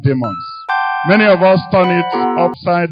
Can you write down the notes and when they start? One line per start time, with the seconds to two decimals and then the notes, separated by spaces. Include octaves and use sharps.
0.24 E6
0.69 F#5 G5 A5 C6 D6 G6
1.83 C5 D5 F#5 B5
2.12 B3 F4 G4 A4 F#5 A#5